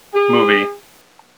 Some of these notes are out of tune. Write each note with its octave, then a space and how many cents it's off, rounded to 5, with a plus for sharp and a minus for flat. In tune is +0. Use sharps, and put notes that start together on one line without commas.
G#4 -40